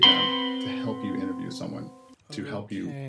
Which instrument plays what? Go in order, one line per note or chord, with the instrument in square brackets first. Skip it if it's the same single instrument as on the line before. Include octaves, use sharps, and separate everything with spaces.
[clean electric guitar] C4 B4 F#5 B5 C6